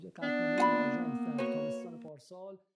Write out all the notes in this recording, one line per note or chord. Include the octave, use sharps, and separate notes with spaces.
B3 D4
A#3 F4 F#5 B5
F#4 B4 C#5